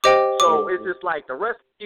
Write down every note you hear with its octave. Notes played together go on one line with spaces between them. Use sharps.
G4 C5 D#5 G5 D6
D6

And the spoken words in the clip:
So Mhm. it's just like the rest of the